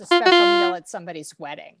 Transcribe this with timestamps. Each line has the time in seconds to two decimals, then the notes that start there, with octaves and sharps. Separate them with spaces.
0.12 F4
0.26 F#4
0.32 F4